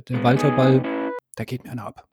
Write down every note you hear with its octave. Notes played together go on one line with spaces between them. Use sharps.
G#3 B3
C#4
B3 D#4 G#4
C#4 E4 B4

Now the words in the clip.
der Walter Ball da geht mir einer ab.